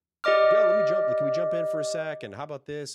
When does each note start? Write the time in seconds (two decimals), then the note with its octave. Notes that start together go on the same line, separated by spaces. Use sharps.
0.24 G4 D5 D#5 D6 F6